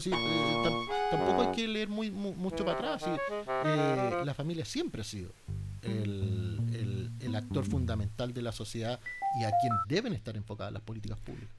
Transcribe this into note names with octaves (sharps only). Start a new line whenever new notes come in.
A#2 C#6
G#4 F#5
F#2
E3
C3
D#3
D#3
C#5
G#3
C3
D#4
D#3
G3
F3
G1
G3
G#2
A#2
B3
G2
F2
B6
G5
F5
E6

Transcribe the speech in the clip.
sí, eh, tam- tampoco hay que leer muy, mu- mucho para atrás. sí, eh, la familia siempre ha sido el, el- el actor fundamental de la sociedad y a quien deben estar enfocadas las políticas públicas.